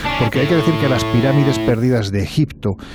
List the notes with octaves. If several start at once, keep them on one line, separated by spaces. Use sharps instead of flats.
C#4 D4
A2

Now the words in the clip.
Porque hay que decir que a las pirámides perdidas de Egipto